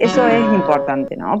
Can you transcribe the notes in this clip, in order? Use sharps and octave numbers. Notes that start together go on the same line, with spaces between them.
F#3
G2
G#2
C#3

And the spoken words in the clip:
Eso es importante, ¿no?